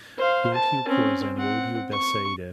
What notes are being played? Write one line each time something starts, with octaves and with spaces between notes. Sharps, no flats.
C5 F5
A5
C4 C#4
C4 F#5
C#6